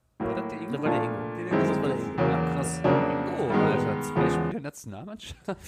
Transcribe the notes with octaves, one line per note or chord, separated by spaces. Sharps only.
A2 F#3 A#3
A#2 F3 A3 D4 F4
F#2 D#3 G#3 C4 E4
E2 C#3 F#3 A#3
F2 C#3 F#3 A#3 D4
G2 D#3 G#3 B3
E2 C#3 F3 G#3 B3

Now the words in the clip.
War das der Ingo? Das war der Ingo. Den er Das war der? Ingo. Ah, krass. Ingo, Ingo. Alter, zwei Spiele Nationalmannschaft.